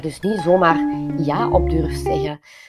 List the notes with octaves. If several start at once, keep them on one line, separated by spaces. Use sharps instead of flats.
G#6
G#5
D4
D3
C#4
F4
C#2
C#3
G4